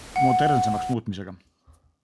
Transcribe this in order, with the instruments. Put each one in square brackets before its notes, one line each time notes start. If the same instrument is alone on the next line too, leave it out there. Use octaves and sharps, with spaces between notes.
[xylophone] F#5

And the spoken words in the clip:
modernsemaks muutmisega